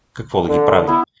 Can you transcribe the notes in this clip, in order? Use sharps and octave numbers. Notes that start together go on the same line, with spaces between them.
D3
B3 E4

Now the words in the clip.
Какво да ги правим?